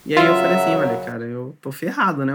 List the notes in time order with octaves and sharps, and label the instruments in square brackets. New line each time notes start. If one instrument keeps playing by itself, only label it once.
[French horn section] F#2 C#3 F#3 [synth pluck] F4 [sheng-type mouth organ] E5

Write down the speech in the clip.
E aí eu falei assim: olha, cara, eu tô ferrado, né?